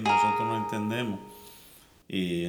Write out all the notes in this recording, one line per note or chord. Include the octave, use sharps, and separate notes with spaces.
G#4 A#4